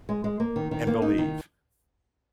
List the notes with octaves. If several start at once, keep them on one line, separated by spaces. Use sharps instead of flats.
G#3
G#3
A#3
D#3
D#3
A#3
D#4
D#3